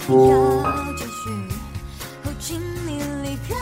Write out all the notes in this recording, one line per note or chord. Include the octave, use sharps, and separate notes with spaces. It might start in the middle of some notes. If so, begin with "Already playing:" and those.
C3
D#6